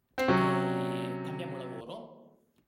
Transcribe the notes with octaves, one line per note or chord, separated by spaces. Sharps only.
C4
C3 F#3 C#4